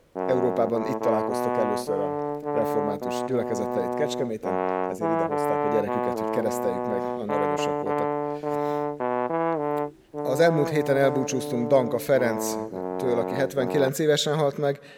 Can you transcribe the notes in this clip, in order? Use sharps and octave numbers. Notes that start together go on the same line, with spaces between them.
F#2
A2
A2
B2
D3
D3
B2
B2
F#2
E3
D3
B2
A2
B2
D3
D3
D3
D3
B2
E3
D3
D3
E3
D3
D3
D3
A2
F#2
F#2